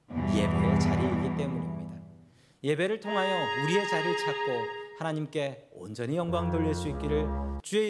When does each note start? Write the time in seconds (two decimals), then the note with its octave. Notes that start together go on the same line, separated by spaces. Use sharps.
0.12 E2 G2 B2 E3
3.05 G#4 A#5
6.24 F2
6.89 C#2